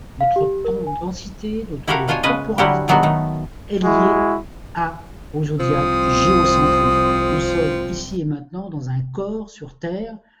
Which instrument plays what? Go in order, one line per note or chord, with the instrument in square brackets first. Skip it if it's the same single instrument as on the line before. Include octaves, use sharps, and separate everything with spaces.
[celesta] F5
G4
A#4
G#5
[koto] E4 F#4 G4 A4 A#4 F5
B2 D4 F4 C5 C#5 G#5
C#3 G#3 C#4 B4 D#5 G#5
D3 F#3 G3 E4 F#4 G4
B2 D#3 F#3 B3 D4 F#4
D#3 A3
[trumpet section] G#3 E4 F#4
[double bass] C2 C4 [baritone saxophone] F3 [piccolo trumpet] D#6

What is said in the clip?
notre densité, notre corporalité est liée à, au zodiaque géocentrique. Nous sommes ici et maintenant dans un corps sur Terre,